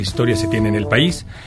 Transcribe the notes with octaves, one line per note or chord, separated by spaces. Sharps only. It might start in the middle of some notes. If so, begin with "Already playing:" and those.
E4
D3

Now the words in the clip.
historia se tiene en el país